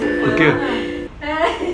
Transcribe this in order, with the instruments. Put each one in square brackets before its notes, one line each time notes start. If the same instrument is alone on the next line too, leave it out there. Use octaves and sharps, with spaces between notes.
[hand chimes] D4 F4 B4 C5 A6